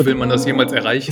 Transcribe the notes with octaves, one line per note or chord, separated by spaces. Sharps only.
A3 B3
A#3 C4
B3 C#4
C4 D4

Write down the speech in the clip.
wie will man das jemals erreichen?